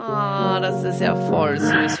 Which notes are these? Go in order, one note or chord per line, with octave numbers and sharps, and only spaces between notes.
C#3
F#3 A#3
C#3
F#3 A#3
G#2
D#3 A#3 D#4